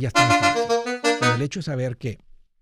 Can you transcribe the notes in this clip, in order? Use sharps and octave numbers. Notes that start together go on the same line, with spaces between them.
D4 F4
D4 F4
D4 F4
A#3
A#3
B3
A#3 D4
B3 D#4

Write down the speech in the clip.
ya están establecidas. Con el hecho de saber que